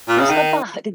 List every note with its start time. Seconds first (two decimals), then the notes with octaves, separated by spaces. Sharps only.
0.08 A#2
0.19 C#3
0.29 D#3